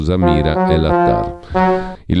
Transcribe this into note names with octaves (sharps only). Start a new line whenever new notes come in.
F3
F#3
F3
F#3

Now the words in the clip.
Samira El Attar. Il